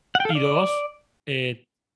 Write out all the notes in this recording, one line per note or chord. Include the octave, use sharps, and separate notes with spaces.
F#5
G5
A4
F5
D5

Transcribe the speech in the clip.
Y dos, eh,